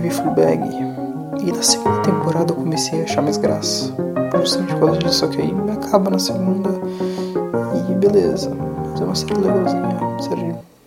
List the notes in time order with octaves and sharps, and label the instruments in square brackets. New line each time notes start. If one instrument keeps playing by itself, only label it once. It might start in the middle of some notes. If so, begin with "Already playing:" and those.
Already playing: [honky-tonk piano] A#2
C#4
F5
C4 F#5
C3 G#5
C4 F#5
C3
C#4
D#3
C#4
A#3
A#3 G#5
G#2 A#5
D#3
D#3
F3
C3
C3 G#5
G#3 G#5
G#2 F5
G#3
G#2 D#5
F3
C3
F3
C3 D#5
F3 C#5
C#4 C5
D#3
D#2 C#5
C#4 C5
C#3 A#4
D#2 A#4
D#2 G#4
C#4
F#3 G#4
C#4 A#4
A#2 C#5
F#3
F#3
F#3
F#3
F#3
F3 G#4
A#2 A#4
A#2 C5
A#2
D#2 D#5
D#2 C5
C#5
C#3 C5
D#2
D#2
D#2
D#2
G#3
A#2 D#5
C#4 F5
A#2 G#5
A#2 A#5
C#4
A#2